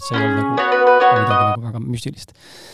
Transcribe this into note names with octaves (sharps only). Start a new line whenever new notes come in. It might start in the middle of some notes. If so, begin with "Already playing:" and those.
Already playing: C#5
C#4 E4 G#4
B3 F#4 C#5
B4
B4
B3 F#4 C#5
C#5
D#5